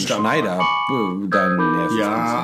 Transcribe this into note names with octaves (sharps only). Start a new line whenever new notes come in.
C6
G#5 B5 C#6 D6 C#7 F#7
C5 D#6 E6 G6 G#6
D#4 A#4 B5 D6 G6